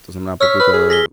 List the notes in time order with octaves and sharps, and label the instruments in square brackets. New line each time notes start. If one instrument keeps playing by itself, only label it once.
[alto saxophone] C#5 [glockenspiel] E6 F6 B6
[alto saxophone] B4 [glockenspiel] F6
[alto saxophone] G#4
[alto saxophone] G#4 [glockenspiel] A#6 B6 G7